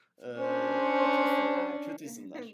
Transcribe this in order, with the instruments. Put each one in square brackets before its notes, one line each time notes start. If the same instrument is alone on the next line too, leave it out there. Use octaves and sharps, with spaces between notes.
[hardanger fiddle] C#4 D4 [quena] C5